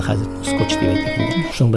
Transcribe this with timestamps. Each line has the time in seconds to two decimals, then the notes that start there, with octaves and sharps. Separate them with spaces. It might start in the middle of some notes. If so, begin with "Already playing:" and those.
Already playing: F#1 F#2 C#3 F#3
0.47 C#4
0.59 D#4
0.71 D#4
0.83 C#4
0.95 D#4
1.06 D#4
1.20 E4
1.31 E4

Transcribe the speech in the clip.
хәзер скотч дип әйтик инде. Шуның